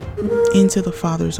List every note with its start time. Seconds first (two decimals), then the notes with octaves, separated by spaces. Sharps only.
0.17 G#4
0.23 G#3
0.29 A#4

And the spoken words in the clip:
into the Father's